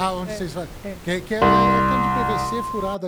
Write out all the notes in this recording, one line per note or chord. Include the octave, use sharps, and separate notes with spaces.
C2 C6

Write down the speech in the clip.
Ah, onde é. vocês fazem. É. Que, que é, é, cano de PVC furado